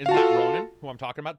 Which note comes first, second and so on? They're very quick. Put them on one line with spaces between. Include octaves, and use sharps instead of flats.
F5 F#4 A5 F4 A4